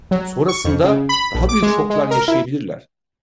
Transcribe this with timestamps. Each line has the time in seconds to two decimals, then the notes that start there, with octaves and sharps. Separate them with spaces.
0.11 F#3
0.48 C#6
0.64 F2
0.84 C#3
1.09 B5
1.34 A#1
1.49 D6
1.62 G#3
1.90 G#3
2.11 A#4
2.28 E4